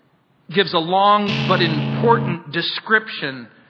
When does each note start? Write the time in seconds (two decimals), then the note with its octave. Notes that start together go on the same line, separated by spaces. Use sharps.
1.28 C#3 A3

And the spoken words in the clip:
gives a long but important description